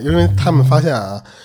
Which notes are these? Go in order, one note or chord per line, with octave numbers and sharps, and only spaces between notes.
E2
F#2
G2
C#3
C3